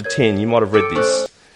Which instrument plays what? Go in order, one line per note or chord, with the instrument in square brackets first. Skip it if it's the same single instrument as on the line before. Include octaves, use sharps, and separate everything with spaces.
[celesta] A#4 C#5 G#6
[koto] A4 G5 [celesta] D6 C#7 D7
[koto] A3 C#4 D5 [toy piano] C5 [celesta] C#6 F#6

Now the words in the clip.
10, you might have read this?